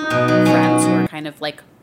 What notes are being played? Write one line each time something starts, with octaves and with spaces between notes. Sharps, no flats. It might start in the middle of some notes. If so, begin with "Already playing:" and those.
Already playing: D#4
B2
F#3
F#3 C#4
F#3
F#3